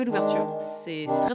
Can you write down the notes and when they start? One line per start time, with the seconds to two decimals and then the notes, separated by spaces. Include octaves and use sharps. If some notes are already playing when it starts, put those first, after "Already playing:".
0.08 D#3 G#3 D4
1.05 C3 D#3 G3 D4